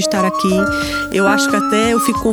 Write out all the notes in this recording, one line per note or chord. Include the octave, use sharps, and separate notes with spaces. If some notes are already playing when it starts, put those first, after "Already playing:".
Already playing: D#4
C#6
C6
C#6
D6
D#4
D4 F6
F6
F6
C#4
D#6
E6
D#6
C#6
C6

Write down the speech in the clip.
estar aqui. Eu acho que até eu fico com